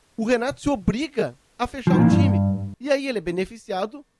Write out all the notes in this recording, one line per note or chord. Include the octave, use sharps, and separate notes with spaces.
F3
D#3
A#2
E3
G2